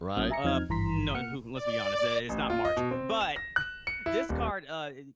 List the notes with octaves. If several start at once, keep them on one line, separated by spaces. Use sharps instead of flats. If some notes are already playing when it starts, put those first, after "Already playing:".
A1 F#3 A#3 C#4 D#6
E5 G#5 A#5 A#6 C#7
E2 F3 C4 D#4 F6 G#6
G#1 G2 E3 A#5 C6 B6
A#3 F#5 F6 C#7
D5
A1
F4
D#5
B2
C4
E7
A#6
F#6
C#7
E4
D#1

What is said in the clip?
Right. Uh, no, let's be honest, it's not March, but this card, uh,